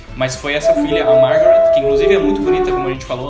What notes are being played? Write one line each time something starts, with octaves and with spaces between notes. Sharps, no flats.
E5
D4
A4
E5
D#5
E5
G#4
G4
D4
F#4
F#4